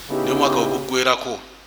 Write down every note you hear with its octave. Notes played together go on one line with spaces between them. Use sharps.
C#3 B3 D#4 E4 G4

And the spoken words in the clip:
naye omwaka wegugwerako